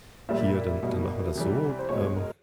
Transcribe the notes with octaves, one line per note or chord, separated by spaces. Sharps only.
A#2 G3 A#3 E5
B2 G3 A#3
C3 E3 G3
C5
B2 G#3 C#5
A#4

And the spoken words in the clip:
hier, dann, dann machen wir das so, ähm,